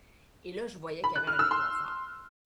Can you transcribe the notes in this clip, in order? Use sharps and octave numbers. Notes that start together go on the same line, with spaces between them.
B5
F#6
F6
E6
C6